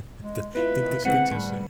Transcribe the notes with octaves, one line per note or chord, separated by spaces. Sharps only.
G#3
B3 E4 F4 B4
D3 G#3 C4 F#5
A2 G3